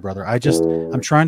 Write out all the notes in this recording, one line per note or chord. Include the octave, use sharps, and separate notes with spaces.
E2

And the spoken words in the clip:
brother. I just I'm trying